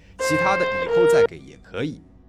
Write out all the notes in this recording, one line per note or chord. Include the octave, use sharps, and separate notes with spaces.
C5
A#4